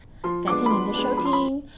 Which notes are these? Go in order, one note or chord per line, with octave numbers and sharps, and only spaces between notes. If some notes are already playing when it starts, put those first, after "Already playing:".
F3 C6
G#3 B3 D4 D6
B5
F3 C6
G#3 B3 D4
F3 B5
C6
B5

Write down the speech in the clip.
感谢您的收听，